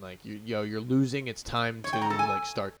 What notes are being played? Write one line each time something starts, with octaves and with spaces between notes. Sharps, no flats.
C#5
G5
A#5
A4
G#5